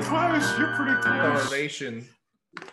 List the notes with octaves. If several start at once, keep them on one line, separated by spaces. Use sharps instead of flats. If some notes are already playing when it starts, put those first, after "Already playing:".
Already playing: B1 B2 G3 A#3 C#4
C#6
C#6
F#6
A#2 G3 A#3 G6
F#6
F#6
F#6
A#2 G3 C#4 G6
F#6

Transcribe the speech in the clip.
close. You're pretty close. starvation.